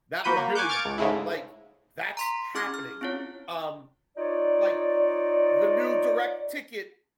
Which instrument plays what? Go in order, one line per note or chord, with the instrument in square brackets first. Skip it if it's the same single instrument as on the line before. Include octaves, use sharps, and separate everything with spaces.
[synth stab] A#3 F#4 B5 G6 D#7
A#3
G#5 C#6 D6 F#6 G6
D6 F6 G#6 A6 C#7 D7
C#2
G#2 C#3 G#3 A3 E4
[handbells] A#5 C6 B6
C#4 E4 G#4 D6 F6 G#6
F6
C4 C#4 E4 F4 C#5
[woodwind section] D#4 F4 C#5 D5